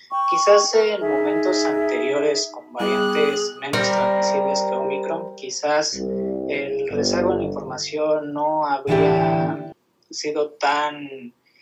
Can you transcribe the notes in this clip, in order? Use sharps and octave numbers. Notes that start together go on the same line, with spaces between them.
G5 C#6
A#4
D#4 G#4 E5
G3 B3 E4 G#4 D#5 G5 D6 F#6
G3 C4 A#4
C2
G1
A2 D3 E3 D4 E4 G4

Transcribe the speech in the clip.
Quizás en momentos anteriores con variantes menos transmisibles que Omicron, quizás el rezago en la información no habría sido tan